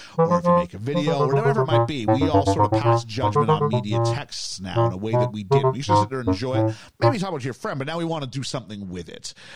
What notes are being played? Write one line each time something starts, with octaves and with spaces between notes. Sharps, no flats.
E3
F3
F3
F3
E3
D3
C#3
C#3
C3
A#2
A2
F#2
G2
G2
G#2
A2
A#2
G#2
D3
D#3
D3
B2
A#2
A#2
B2
C#3
C3
G#2
F#2
A2
A#2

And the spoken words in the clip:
or if you make a video or whatever it might be. We all sort of pass judgment on media texts now in a way that we didn't. We used to sit there and enjoy it, maybe talk about your friend, but now we want to do something with it.